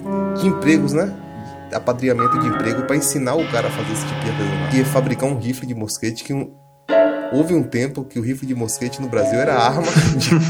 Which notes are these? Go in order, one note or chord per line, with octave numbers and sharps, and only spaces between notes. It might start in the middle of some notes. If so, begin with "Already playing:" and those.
G3
D#6
D#3 D#4
C4 C#4 F#4 E5
C#3
D3 C4
D4 A#4 C#5 E5
C#3 E5
A3 G4